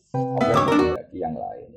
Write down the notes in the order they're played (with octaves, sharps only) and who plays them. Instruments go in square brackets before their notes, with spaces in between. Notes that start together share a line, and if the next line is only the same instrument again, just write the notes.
[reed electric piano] C3 B4 G5
[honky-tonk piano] B3 E5
[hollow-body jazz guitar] D2 C#5 [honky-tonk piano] D6 E6
[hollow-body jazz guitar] D4 A#4
[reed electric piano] E2 D4 D5 [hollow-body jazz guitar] F#4